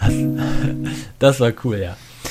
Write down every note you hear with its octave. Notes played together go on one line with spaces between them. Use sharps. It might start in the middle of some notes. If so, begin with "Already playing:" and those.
C#3 B3 D#4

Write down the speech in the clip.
Das, das war cool, ja.